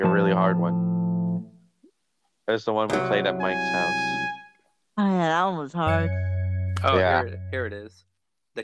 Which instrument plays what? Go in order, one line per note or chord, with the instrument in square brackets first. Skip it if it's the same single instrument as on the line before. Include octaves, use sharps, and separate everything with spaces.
[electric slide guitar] A2 F3 A5
[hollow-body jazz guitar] C2 F#3
[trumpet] G#5
[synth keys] F#2 G#6 C#7